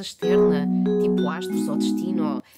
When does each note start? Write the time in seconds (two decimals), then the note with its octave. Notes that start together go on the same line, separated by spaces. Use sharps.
0.22 F#3 B3 F#4 G#4
0.86 G#4
1.18 F#4
1.50 G#3 B3 D#4 F#4